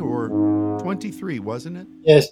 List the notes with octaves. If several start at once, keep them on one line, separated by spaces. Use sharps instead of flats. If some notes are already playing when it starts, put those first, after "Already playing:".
Already playing: G2 F3 C4 D#4
G#2